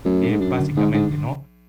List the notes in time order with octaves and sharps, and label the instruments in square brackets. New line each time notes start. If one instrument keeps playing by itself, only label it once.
[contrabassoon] F#2 [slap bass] A3
[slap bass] D4
[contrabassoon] G#2
[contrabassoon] F#2 [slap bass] D4
[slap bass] D3
[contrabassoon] G#2 [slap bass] D3
[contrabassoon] G#2 [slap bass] D4
[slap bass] D3